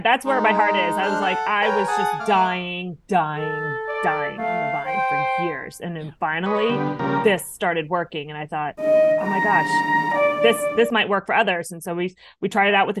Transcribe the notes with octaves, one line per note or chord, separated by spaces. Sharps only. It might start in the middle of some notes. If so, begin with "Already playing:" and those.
G#3 D#4
G#3 D4 C5 C6 F6 F#6
A4 F#5 A5
A#4 B4 C#5 G5 G#5 A#5
G#4 F#5 G#5 A5 D#6
A3 F5 D6 F6
A4
D5
A3 F5
C5 G5
B4 C#5 D#5
D3 G3 B3
C#3 F3 G3 A#3 A#4
D#5
A#5
D5